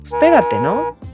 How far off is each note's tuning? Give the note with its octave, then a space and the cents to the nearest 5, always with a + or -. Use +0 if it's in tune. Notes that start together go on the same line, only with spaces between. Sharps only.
A#4 +45 G#5 +0